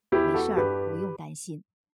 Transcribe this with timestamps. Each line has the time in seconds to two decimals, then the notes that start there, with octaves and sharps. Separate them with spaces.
0.12 E2 E4 G4
0.34 F#4 A4
0.57 G2 G4 B4